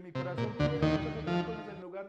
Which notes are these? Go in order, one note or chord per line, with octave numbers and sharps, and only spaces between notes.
C3
A#2
D2 D3
D#2 D#3
F3